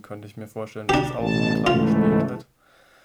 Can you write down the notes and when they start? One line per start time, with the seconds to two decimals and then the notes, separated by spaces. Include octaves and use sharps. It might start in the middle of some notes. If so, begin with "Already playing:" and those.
0.89 D4 G4
1.20 A1 B2 A5
1.67 C#2 G#2 E3 A3 F4